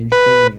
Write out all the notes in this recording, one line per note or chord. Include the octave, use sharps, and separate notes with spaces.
B4